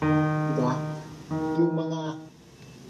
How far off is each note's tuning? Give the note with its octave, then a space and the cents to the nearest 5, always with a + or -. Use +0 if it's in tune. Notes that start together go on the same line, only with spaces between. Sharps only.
D#3 -25
D#3 +25